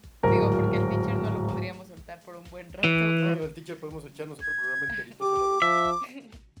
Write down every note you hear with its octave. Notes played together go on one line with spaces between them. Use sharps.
D1 G#1 A#4
E3
G#6
G4 D6
F3 E5